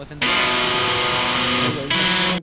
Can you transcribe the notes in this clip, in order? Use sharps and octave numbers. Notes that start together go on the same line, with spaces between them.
B2 F3
F#3 E4